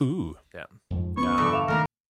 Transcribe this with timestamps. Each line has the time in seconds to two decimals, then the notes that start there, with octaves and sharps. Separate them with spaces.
0.90 F2 G#2 F3
1.17 D2 F3 B3 C#4 C#6
1.38 G2 D3 F3 A4 D5
1.53 E5 F5
1.68 G2 A#2 D3 D#3 A3 A#3 A#4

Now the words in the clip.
Ooh. Yeah. Um,